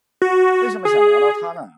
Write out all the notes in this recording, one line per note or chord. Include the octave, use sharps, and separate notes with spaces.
F#4
G#4